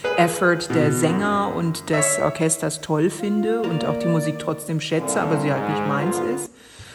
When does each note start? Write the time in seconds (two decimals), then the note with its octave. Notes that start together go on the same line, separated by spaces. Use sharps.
0.04 G#4 B4
0.70 B2
1.09 F#2
1.93 C#5 E5
3.18 F4
3.64 A#3 D5
4.96 C2 A#2 D3
5.52 G#2
5.96 D3 B3 F4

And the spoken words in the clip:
Effort der Sänger und des Orchesters toll finde und auch die Musik trotzdem schätze, aber sie halt nicht meins ist.